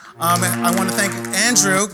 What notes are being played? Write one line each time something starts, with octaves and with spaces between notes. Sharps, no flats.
A#2
D3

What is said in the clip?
Um, I want to thank Andrew.